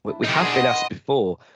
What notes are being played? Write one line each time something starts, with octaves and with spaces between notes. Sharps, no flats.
D4 E4
C3 D#4
B3 D4 G#4 C5 F#5
D#5
B4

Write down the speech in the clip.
We have been asked before